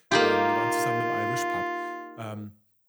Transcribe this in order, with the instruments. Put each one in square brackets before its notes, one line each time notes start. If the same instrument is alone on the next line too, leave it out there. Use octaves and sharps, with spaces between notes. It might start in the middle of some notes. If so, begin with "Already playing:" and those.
[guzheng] A#3 D#4 G4 [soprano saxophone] F4